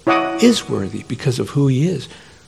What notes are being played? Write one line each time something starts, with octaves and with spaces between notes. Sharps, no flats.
E4 C#5 D#5 F#5 D6 D#6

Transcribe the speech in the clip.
is worthy because of who he is,